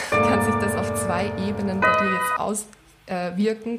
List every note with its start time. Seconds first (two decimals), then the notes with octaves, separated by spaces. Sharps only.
0.12 F1 G#2 A#3 D5
1.82 B4 D#5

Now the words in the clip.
kann sich das auf zwei Ebenen bei dir jetzt auswirken.